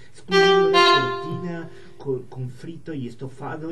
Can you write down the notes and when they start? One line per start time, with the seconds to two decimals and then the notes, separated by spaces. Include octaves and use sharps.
0.32 G4
0.74 F4